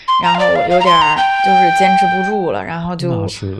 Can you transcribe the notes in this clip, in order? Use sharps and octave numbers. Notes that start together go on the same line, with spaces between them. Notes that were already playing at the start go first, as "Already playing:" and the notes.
C6
A#5
F5
D5
F5
F5
A#5
C6
A#5
G5